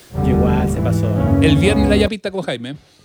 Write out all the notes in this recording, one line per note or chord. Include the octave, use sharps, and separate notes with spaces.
F1 D#2 D3 G3
G#2 E3
F#1 D#2 C#3 E3 C#4
C#2 G2 G#3 B3 C#4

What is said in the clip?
Yo igual se pasó, ¿ah? El viernes la yapita con Jaime.